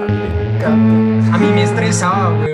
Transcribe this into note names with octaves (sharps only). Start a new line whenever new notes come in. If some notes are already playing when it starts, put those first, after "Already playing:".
Already playing: G#3
G#2
E2
G#2
A2
A3
G#3
F3
A2 G#3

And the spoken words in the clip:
A mí me encanta. A mí me estresaba, güey.